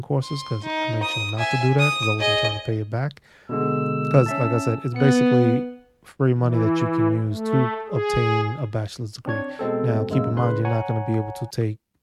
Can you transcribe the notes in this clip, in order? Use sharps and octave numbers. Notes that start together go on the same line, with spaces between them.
C6
D#4
D#6
E5 G#5
D#6
G#4 D#5
B2 D3 G#3 E6
C#4 E5 A5
B3 F#6 C#7
E3
A3
G#4
C4 D4 C#5 G#6
B2 G#3 C4 A4
G#1 F#2 G#3 A#3 E6
G#2 C#3 B4 C6 F#6
C#5 F#5 G#5 A#5